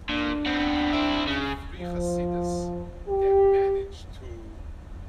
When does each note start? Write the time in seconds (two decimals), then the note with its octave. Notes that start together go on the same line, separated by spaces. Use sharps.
0.09 A#2 D4
0.46 B3 C4
0.93 C4 E4
1.27 C#3
1.80 F3
3.08 G4